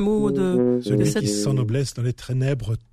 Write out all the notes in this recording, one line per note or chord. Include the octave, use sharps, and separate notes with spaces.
C#3
B2
G#2
G#2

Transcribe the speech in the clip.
mot de... Celui de qui sans noblesse dans les ténèbres